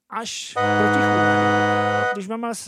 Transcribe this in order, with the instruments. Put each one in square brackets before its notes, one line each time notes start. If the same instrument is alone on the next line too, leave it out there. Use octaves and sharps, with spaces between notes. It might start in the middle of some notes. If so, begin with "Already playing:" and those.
[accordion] G#2 [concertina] B4 D#5 F#5